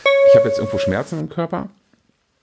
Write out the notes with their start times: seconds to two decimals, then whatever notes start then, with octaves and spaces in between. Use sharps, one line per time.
0.06 C#5